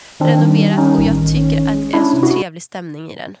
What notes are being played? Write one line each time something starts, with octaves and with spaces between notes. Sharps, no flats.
D#3 C4 D4
G3
G3
D#3 C#4 D#4
A1
D#3
C#4
C#4
G#3
C#4 D4 E4
C3
E4 F#4